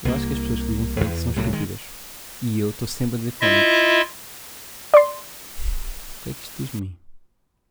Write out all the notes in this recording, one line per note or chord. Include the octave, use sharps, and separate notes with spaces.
C2 A#3
E2
C2 A2 F#3
D#3 G#3
E4 F4 D#5 E5
D5 C6